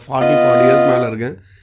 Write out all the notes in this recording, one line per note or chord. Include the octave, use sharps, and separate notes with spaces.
B3 F4 D#5